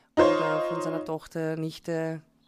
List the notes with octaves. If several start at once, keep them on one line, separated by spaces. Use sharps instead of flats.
D#4 F4 C5 C#5